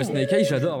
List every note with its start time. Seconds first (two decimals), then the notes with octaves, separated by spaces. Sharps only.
0.08 A4
0.14 D5
0.20 C#5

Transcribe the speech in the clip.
Mais Snake Eyes, j'adore.